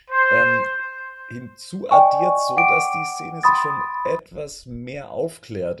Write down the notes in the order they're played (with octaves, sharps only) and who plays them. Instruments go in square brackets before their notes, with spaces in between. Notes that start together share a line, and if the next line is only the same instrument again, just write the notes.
[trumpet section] C5
[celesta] D5 D#5 G5 G#5 C#6
F#5 G5 D6 D7
B5 C6 D#6 A6